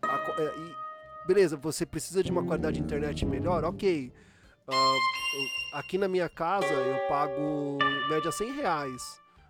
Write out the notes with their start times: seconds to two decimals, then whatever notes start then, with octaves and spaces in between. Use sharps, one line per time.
0.03 D#5
2.25 C3 F3 G3
2.56 F1 D#2 D3
3.22 G2 C#3 E3 G#3
3.46 A1 G3
4.72 C6
5.16 F7
6.61 G4 C#5
7.81 D5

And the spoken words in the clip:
a, é, e, beleza, você precisa de uma qualidade de internet melhor? Ok. Uh, aqui na minha casa eu pago em média 100 reais